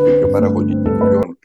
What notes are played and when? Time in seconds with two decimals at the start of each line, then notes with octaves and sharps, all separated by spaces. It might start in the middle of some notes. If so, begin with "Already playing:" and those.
Already playing: D3 B4
0.08 C4
0.24 G2
0.39 A3
0.55 D3
0.70 C4
0.85 G2 A4
1.01 A3 B4